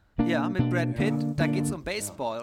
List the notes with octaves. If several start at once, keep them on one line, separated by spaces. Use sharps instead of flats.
B2 A#3 D4
B2 A#3 D4
D3 A#3 D4
D3 A#3 D4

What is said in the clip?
Ja, mit Brad Ja, Pitt. Da genau, geht es um Baseball.